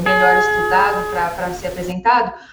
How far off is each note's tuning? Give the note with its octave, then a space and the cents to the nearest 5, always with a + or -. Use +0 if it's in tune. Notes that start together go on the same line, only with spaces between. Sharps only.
G#4 +30